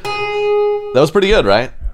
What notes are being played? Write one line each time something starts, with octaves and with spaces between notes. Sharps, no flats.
G#4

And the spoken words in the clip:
That was pretty good, right?